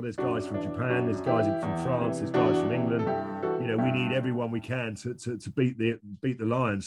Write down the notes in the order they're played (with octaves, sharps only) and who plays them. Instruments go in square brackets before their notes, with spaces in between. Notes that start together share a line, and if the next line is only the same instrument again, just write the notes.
[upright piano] F#2 D4 F#4
E3 D4
F#2 D4 F#4
E3 E4 G4
E2
C3 E3
E2 D4 F#4
C3 E3
A4
G2 E4 G4
E3 F#4 A4
G2 E4 G4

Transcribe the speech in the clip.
There's guys from Japan, there's guys from France, there's guys from England. You know, we need everyone we can to to, to beat the beat the Lions.